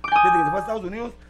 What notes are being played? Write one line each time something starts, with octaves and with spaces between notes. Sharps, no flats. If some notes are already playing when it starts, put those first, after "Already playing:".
G#5 D6 D#6 G6